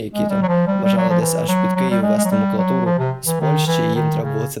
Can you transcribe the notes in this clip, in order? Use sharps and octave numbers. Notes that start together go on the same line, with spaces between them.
G#3
G3
F#3
F3
G3
G3
F#3
F3
E3
F#3
F#3
G3
G#3
G#3
F#3
G3
F#3
F3
C3
E3
D#3
E3
D#3
C#3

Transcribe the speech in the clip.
які там бажали десь аж під Київ вести макулатуру з Польщі, і їм треба було це